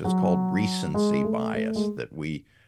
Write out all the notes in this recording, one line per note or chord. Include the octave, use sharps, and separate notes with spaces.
F#3
G#3
A3
A3
G#3